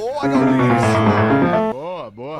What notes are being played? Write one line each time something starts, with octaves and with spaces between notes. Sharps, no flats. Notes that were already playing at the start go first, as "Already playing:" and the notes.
C#3
C3
C#3
C3
B2
A#2
A2
A2
G#2
A2
C#3
F3
A3